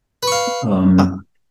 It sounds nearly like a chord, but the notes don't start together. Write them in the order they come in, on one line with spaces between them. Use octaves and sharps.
B4 C#6 F5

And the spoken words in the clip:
Ähm, Ah.